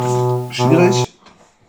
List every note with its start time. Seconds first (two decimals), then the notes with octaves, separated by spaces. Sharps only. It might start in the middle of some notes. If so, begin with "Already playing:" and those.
Already playing: B2
0.58 B2
0.70 C3
0.81 B2